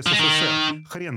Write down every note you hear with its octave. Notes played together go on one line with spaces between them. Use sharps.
F3
G#3
D#3